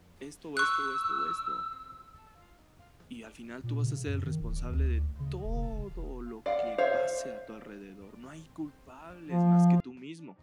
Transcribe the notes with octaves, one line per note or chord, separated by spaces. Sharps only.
C#6 E6 F#6
A#2
C#3
F#2
D#3
D1
D2
C#3
E1
F1
D5 F5 F#5
C5 C#5 E5 F5
F3